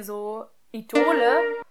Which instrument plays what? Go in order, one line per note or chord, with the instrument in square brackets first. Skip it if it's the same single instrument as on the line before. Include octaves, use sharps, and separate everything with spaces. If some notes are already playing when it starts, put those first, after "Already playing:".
[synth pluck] D4 [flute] A#4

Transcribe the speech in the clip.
so Idole